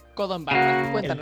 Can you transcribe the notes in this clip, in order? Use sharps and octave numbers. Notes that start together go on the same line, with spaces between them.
C#3 A#3 F#4